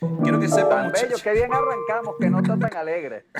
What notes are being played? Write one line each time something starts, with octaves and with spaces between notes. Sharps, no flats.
E3 B4
D#3 A#3 D4 E4 D6
F#4 G#4 A4 D5 E5 F5
G6
A#4 C6 D6
D3 F#3 A#3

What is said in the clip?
quiero que sepan, Tan bello, muchachos. que bien arrancamos, que no está tan alegre.